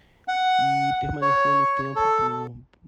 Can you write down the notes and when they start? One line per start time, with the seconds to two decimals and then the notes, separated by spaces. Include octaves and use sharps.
0.28 F#5
1.22 C#5
1.96 A4